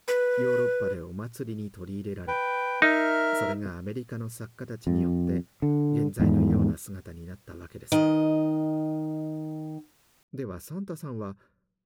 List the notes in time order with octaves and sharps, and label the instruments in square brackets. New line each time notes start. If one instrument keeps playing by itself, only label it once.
[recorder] B4
[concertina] B4 G5
[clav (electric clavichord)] D#4 [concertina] A#4 E5 F6
[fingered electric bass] F2
D3
E2 G#2 D#3
[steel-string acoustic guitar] D#3 D#5